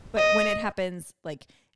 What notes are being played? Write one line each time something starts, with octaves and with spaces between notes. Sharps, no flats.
D#5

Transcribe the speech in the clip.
But when it happens like